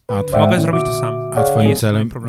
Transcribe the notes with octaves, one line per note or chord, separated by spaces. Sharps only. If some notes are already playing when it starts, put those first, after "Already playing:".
B4
C5 D5 E5 F#5 G5
A2 C#4 E4
A#2 D3 F#4 E5 D6
G#4 C#5 D5 F5 F#5
F#3 A3 C4 D#4 G#4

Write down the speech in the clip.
A twoim, Mogę zrobić to sam. A twoim celem